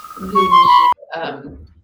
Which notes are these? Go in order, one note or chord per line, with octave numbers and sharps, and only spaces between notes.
C#6
C6
B5